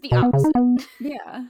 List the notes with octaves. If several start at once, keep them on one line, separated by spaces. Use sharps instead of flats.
B2
B3
C#3
D#4
B3